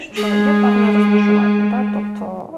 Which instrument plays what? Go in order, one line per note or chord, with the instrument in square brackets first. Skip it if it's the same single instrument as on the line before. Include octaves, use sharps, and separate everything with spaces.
[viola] G#3 [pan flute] G#4